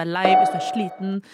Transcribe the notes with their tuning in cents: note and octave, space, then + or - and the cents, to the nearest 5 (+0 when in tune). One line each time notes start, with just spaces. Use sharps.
F#5 +15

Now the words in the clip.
er lei, hvis du er sliten,